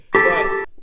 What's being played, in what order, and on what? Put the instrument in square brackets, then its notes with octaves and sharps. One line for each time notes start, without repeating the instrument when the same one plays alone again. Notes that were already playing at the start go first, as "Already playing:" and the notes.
[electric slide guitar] G4 A4